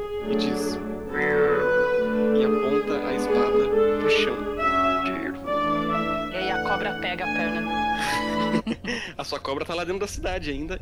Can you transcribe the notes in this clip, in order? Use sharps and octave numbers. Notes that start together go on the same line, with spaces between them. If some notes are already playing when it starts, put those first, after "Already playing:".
Already playing: G#4
F#3 A3 D4
D3 F#3 B3 A4
B4
D3 A3 D4
G#4
G#3 B3 D4
G#4
G#3 D4 A4
G#4
F#3 C#4 E5
E3 A3 D4 D5
E5
E3 A3 D4 F#5
E3 A3 D4 G#5
G#5
E3 A3 D4 B5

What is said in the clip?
e diz: e aponta a espada pro chão. E aí a cobra pega a perna dela. A sua cobra tá lá dentro da cidade ainda.